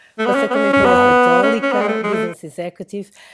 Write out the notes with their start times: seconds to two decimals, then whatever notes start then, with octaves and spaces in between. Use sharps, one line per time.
0.19 A3
0.26 B3
0.35 C#4
0.51 B3
0.55 C#4
0.73 C#4
0.85 B3
1.43 C#4
1.63 C#4
1.72 B3
1.81 G#3
1.88 A3
2.03 G#3
2.13 A3